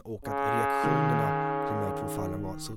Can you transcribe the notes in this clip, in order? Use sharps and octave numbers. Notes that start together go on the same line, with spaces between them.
C#3
D#3